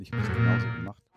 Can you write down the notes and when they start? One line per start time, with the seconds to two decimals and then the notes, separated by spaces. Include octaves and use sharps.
0.13 A#2
0.18 G#2
0.24 A2
0.29 F#2
0.35 A#2